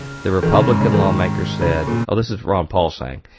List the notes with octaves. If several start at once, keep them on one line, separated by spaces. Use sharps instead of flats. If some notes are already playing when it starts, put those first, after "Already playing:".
Already playing: C#3
D#3
C#3
G#2
C#3
D#3
C#3
A#2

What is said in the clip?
the Republican lawmaker said, oh, this is Ron Paul saying,